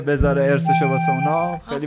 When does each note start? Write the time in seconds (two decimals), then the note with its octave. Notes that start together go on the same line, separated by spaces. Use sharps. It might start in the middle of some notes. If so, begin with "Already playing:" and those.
0.20 E3
0.65 G5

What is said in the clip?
بذاره ارثشو واسه اونا خیلی.